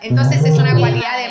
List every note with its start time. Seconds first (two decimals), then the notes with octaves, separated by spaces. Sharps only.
0.10 B2
0.20 B2
0.25 C#3
0.40 D#3
0.57 C#3
0.72 A#2